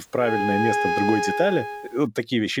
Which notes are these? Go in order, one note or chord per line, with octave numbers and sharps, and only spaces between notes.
G#4 G#5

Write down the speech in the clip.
в правильное место в другой детали. Вот такие вещи.